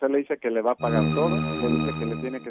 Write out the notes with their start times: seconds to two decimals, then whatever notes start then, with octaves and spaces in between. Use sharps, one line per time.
0.77 D#2 D#6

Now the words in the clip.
Él le dice que le va a pagar todo, le dice que le tiene que